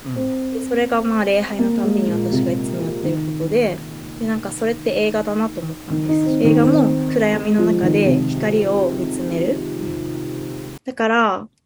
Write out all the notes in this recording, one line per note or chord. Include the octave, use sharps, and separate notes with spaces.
C4
A#3
G#3
A#2
C3
D#3
D#3
D#4
C4
D#3
C4
G#3
F3
D#3
C3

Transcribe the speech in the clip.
うんで、それがまあ礼拝のたんびに私がいつもやってることで、で、なんかそれって映画だなと思ったんですよ。映画も暗闇の中で光を見つめる。うんだから、